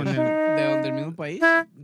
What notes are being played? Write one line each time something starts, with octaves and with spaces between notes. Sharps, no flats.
D#4
E4